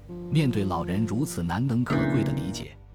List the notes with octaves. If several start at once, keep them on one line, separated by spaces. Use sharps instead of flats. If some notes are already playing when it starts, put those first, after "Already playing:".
F3
D1 A#2 C#3 E3 A#3 C#4 D4